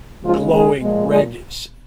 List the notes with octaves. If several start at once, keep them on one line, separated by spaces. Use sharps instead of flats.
D#2 C#3 F3 G#3 F4
G#3 G#4
A#2 F3 G#3
G#3 G#4